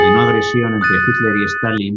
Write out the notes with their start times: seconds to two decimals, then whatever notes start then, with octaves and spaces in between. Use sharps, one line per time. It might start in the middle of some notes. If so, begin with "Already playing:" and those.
Already playing: G#4 D#6 A6 C#7 F#7
0.81 D#6 F#6 A6 D#7